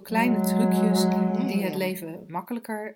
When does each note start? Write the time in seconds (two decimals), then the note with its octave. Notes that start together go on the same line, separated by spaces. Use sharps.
0.11 F#3 G#3